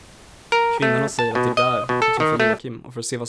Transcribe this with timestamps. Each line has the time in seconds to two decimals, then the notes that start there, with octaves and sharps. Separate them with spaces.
0.52 A#4
0.82 A3
1.19 A5
1.35 B2
1.57 D#5
1.89 B2
2.02 A4
2.20 D#3
2.40 A3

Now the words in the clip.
Kvinnorna säger att de är där för att träffa Joakim och för att se vad